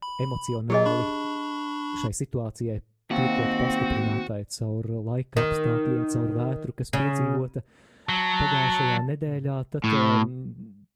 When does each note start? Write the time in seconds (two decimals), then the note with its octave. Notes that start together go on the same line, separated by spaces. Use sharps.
0.02 B5
0.70 F#3 G4 G#4 D#5
0.85 D4 B5 C#6
3.11 D#2 C4 F#4
5.37 D#3
6.93 C#3
8.09 F#3 A5
9.84 A2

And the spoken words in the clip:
emocionāli šai situācijai tiekot pastiprinātai caur laika apstākļiem, caur vētru, kas piedzīvota pagājušajā nedēļā, tad um,